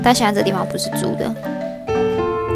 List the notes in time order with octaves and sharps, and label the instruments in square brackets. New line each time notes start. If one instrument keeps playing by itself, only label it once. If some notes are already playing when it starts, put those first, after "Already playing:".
Already playing: [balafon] D3 F#3 B3
D5
D3 A3 D4 E5
C#5
D5
E5
D3 A3 D4 D5
E5
C#5
F#3 B3 D4 D5
E5
G5
F#3 B3 D4 F#5
G5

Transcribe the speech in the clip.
但现在这个地方不是住的。